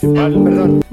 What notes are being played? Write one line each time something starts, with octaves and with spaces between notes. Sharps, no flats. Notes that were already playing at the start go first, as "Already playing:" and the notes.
D3
G3 A#3 D4 G4
D3